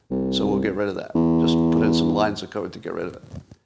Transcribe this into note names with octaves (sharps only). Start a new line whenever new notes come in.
C2
E2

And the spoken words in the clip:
So we'll get rid of that. Just put in some lines of code to get rid of it.